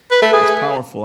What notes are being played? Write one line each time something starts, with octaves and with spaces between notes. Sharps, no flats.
B4
A3
G#4